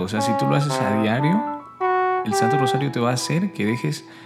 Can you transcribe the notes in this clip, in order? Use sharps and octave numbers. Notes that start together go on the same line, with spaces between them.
C#4
C3
D4
F#4
G4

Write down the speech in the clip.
O sea, si tú lo haces a diario, el Santo Rosario te va a hacer que dejes